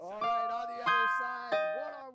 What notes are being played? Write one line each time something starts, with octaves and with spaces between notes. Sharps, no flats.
F5 D6
C6 D#6 G6 G#6
D#5 G5 A6